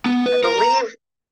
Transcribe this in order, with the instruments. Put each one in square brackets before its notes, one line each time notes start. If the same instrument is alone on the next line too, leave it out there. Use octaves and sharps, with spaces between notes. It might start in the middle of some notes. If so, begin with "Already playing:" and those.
[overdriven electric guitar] B3
B4
A#4
A#5